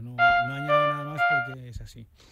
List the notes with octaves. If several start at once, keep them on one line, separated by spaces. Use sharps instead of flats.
F5
D5
F5